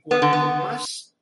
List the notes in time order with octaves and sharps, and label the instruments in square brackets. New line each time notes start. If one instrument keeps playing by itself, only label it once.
[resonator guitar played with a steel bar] B3
D3
B3